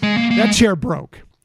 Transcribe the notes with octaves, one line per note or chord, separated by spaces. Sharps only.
G#3
A#3
A#3
G#3